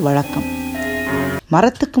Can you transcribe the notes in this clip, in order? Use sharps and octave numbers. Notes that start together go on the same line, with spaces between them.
E2 C4 D4 G4 G#5
F4 G#4 E5 A#6
F#2 C#3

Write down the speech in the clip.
வழக்கம். மரத்துக்கு